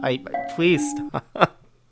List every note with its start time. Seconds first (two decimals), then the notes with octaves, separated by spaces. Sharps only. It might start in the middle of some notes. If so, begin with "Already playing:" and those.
Already playing: C#4
0.34 C#5 F5
0.77 D4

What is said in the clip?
I please stop.